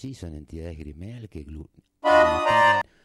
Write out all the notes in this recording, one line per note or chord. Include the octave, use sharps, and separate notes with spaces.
D4 F4 F#4 D#5 B5
D#6
C5 D5 A#5